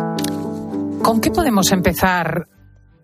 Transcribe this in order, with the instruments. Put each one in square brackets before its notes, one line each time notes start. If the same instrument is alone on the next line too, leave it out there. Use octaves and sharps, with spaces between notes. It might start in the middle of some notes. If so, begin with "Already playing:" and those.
Already playing: [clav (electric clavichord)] E3 [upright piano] A3
[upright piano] G2
A3
G2
A3
A3
G2